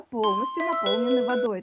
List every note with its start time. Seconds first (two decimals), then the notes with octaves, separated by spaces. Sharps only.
0.24 C6
0.60 E5
0.73 E6
0.86 B4
1.11 B4
1.29 F#6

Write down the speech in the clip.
полностью наполнены водой,